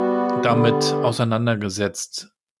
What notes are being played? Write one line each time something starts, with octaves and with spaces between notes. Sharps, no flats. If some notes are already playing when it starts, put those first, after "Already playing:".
Already playing: G3 B3 F#4
D3 G3 B3